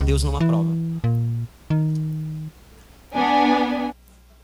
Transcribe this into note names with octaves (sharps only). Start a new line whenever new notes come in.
C#2
E3
A#2
D#3
B3 D4 G#5